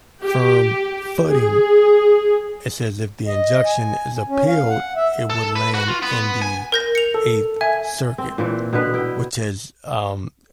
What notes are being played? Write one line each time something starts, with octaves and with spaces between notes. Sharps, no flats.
G4
G#4
D#5
G#5
C#4
F5
F#5
E5
A4
B4
F#4 F#5
F4
B3
G#5
A#4 G6 A#6
C#7 F7
A4
E5 G#5
C4
A#2 E3 C4
B2 D3 B3 B4
E4 G5